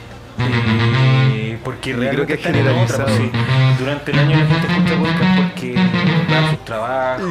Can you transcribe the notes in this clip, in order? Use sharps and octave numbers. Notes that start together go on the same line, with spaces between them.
B2
A#2
A2
A#2
C3
A#2
B2
A#2
A2
A#2
C3
D3
D#3
E3
F3
F3
E3
F#3
F#3
F3
D#3
E3
D#3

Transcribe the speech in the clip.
Eh, porque Y creo realmente que es otra, pues, generalizado. sí. Durante el año la gente escucha podcast porque va a sus trabajos.